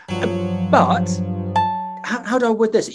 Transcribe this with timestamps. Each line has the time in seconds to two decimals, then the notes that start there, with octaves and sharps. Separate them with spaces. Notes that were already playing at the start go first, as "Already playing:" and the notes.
0.09 G2 F3 F#3
1.56 A5